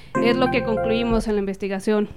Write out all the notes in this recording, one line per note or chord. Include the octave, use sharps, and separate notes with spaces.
D2 C3 F3 C5
G5
F5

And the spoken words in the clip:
es lo que concluimos en la investigación.